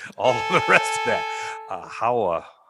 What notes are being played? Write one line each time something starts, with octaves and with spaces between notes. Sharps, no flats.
A4 G#5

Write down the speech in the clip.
all the rest of that. Uh, how uh,